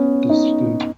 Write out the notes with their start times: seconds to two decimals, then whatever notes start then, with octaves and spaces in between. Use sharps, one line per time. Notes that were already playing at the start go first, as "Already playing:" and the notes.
Already playing: B3 C#4
0.30 D#4